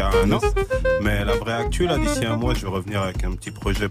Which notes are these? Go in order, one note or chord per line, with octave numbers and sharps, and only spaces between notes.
A#4
G#4
G4
C5
C5
A#4
G#4
F4
D#4
D4
C4
D4
D#4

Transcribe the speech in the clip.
a un an. Mais la vraie actu, là, d'ici un mois, je vais revenir avec un petit projet